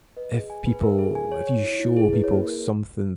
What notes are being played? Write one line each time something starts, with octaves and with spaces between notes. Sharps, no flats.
B4 D#5
G#4
G#5
B4
A#4 E5
G#4
G#5
C#5
C#5
E4
E4
G#4
E4 B4
C#5
A#3 B4
G#4 A#4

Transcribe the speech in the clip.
if people, if you show people something